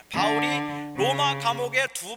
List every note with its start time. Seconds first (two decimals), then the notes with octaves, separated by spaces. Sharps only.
0.13 D3
0.96 C#3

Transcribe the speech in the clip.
바울이 로마 감옥에 두